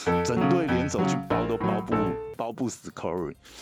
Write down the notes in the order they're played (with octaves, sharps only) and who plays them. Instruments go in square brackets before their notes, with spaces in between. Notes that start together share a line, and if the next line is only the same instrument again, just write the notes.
[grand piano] F2 A4
C#3 F#3
F2
C#3 F#3
A#1 A#4
A2 F#3
A#1 A4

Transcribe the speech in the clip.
整队联手去包都包不包不死 Curry。